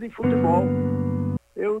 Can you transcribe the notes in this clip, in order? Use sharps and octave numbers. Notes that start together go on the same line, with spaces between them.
G2 D3 F#3 A#3 B3